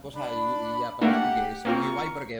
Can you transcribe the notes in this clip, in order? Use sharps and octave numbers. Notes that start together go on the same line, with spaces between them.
D4 B5
A3 A#3 D4 G4 F#5
A#3 C4 F4 A#4 C#6